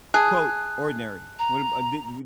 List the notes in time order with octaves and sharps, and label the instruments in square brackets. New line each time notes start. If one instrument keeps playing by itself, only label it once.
[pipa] G#4 [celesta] A5 [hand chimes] F#6
[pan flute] A#5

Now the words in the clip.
quote, ordinary. What, uh, did,